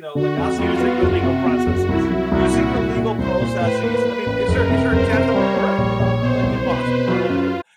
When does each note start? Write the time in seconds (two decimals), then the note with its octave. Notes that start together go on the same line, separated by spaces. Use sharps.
0.15 D3 F#4
0.37 F2
0.58 F2 F4
0.80 B3
1.01 F#1 F#4
1.23 C3
1.44 E2
1.66 F#1
1.88 C2 E4
2.10 F#3
2.31 C2 F#4
2.53 A#2
2.75 C2
2.96 A#2
3.18 C2 C5
3.40 A#2
3.61 A2 B4
3.83 A#3
4.04 A#3 B4
4.26 A1
4.48 F#1 A#4
4.70 C3
4.91 F#1 C5
5.13 C3
5.34 G3 C#5
5.56 G3
5.78 A#1
5.99 A#1
6.22 B2 C5
6.43 C2
6.64 B2 B4
6.86 B2
7.08 F#3 F4
7.29 F#2